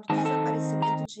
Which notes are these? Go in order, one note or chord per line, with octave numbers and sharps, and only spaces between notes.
D#3 G#3 C4 D#4 A5
G#5
A4 A5
A#5